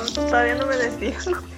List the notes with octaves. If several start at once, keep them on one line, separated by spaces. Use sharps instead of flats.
D4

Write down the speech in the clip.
todavía no me decido.